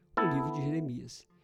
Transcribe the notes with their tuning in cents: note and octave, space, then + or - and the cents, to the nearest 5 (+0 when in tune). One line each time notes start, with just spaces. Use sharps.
B3 +15 E4 +0 A4 +0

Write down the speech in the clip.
o livro de Jeremias.